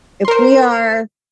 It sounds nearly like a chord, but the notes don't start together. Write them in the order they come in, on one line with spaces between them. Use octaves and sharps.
C6 A#4 C5